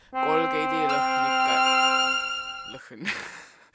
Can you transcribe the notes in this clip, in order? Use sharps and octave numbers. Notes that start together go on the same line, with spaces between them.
C4
F6